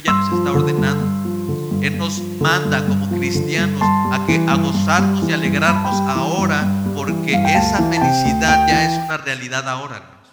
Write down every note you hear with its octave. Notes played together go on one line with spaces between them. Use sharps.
G2 C6 E6
F3
D3
G2
G2
F3
D3
G2
G2
F3
D3
G2
G2
F3
D3
G2
G2 A5 C6
G3
E3
G2
G2
G3
E3
G2
G2 B5
A5
G5 B5
G3
E3
G2
G2
G3
E3
G2 F5
G5
D2 F5 A5
E3
A5
C3 G5
D2
D2 G5
E3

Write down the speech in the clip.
ya nos está ordenando. Él nos manda como cristianos a que a gozarnos y alegrarnos ahora porque esa felicidad ya es una realidad ahora,